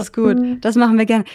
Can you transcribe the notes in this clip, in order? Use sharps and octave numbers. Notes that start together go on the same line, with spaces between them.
B3